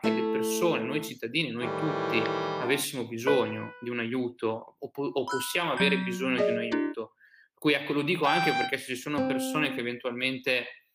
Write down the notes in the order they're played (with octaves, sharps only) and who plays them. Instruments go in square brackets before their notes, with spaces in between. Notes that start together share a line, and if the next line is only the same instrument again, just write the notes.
[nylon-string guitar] A3 E4 A4 E5
[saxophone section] A2 D#3 E3 [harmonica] G3
[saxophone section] C4 D4 F4
[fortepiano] B4
[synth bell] B5 E6 F#6
F#3 G6
[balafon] G#4 D5 D#5
[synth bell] D4 E4 F#4
[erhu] G5
[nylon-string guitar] C4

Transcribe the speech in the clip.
che le persone, noi cittadini, noi tutti, avessimo bisogno di un aiuto o, po- o possiamo avere bisogno di un aiuto. Qui ecco, lo dico anche perché se ci sono persone che eventualmente